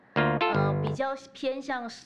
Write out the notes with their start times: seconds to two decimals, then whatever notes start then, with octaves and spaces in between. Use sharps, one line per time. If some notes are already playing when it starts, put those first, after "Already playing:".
0.16 D2 A#3 F4
0.41 F4 A4
0.55 G1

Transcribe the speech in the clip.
呃，比较偏向